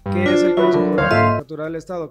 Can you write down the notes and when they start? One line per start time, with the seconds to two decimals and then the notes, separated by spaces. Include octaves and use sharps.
0.06 G2
0.26 D4 F4 C5
0.57 F#3 F4 B4 E5
0.74 D3 F#3 D4 A#4
0.98 D2 F#3 C5 C#5 F5
1.11 G#2 A#3 F4 A4 D#5 E5 C6